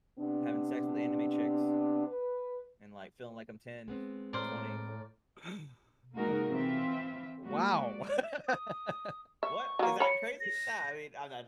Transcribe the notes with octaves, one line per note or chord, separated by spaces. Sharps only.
C3 B3 D4
B4
G#3 B3 C4
A2 A#4 C5 D5
G#3 A#3 D#4 F#4 G#4 A#4
E3 C4 F4 E5
G3 G#3 A#3 F#4
D5
D#6
E5 C#6
F#3 A#3
C#5 B5 C#7
A#6